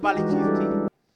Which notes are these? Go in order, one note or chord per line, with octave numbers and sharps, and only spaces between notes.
D#4 G4 G#4 D#5
E3 G#3 F#4
G#3 C#4 D4 F#4 G4 D5
G3 E4 A4
G#3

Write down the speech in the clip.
वाली चीज़ थी।